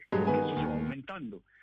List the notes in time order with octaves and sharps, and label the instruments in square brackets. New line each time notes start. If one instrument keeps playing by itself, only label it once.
[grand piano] G2 F#3 G#3
D#3 B3 B4 G#5
D#2